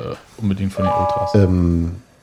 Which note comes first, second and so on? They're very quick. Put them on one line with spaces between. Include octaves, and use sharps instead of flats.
D5 D6 G#5 B5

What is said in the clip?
unbedingt von den Ultras. Ähm,